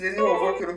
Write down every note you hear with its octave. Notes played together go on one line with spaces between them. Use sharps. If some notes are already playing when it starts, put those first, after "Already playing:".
C#5
B4
A4
G4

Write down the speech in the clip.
desenvolva aquilo